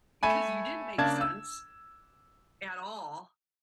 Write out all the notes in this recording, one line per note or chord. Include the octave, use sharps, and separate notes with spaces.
A3 G#5 B5
C#3 A#3 D4 A5 G#6
E6